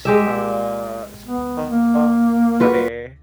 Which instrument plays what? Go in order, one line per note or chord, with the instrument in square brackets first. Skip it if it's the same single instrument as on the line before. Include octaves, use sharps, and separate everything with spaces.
[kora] G#3 G4 E5
[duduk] B3
A#3
[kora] F4 F#4 B4